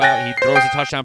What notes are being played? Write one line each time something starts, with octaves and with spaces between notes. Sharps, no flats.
C#5 G5 G#5 F#6 A6 A#6
C5 C7
G5 D#6 G6 C7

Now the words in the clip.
out. He throws a touchdown